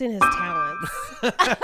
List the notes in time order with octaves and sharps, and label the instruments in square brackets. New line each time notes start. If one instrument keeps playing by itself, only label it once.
[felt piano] D6 E6 G6 D#7